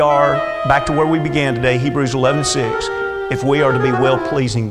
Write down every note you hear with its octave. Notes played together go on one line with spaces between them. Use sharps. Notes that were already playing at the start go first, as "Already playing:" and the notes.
Already playing: D#4
E5
E5
E4 D#5
F4
F4
F#4 D#5
A4
G4 A#4
A#4
A4
G#4
F#4
F4
E4